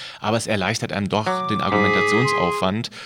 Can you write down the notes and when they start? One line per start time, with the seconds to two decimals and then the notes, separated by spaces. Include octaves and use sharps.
1.27 F#3 D6
1.72 G#2 G#4 B6
2.24 C6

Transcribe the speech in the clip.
aber es erleichtert einem doch den Argumentationsaufwand